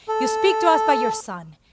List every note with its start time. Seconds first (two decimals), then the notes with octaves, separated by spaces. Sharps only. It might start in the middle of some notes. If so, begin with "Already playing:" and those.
0.08 A4